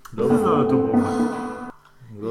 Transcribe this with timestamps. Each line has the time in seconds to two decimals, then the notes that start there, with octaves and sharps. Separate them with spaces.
0.18 A3
0.30 B3
0.43 A3
0.56 B3
0.69 A3 C4
0.94 B3
1.19 B3